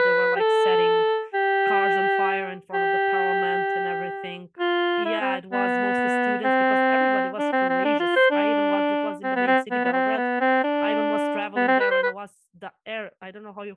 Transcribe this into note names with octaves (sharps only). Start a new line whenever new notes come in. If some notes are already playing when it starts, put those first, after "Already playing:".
Already playing: B4
G4
A4
G4
G4
F4
E4
C4
B3
C4
D4
C4
C4
D4
F4
C5
D4
C4
B3
C4
B3
B3
C4
B3
C4
D4
B3
C4
B4
C5
B4